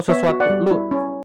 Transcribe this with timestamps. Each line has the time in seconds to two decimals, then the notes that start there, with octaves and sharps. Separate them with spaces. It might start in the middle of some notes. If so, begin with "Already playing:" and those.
0.09 B3 C#5 E5
0.29 F#4
0.40 D5 F#5
0.50 G3
0.71 E4
0.91 C#4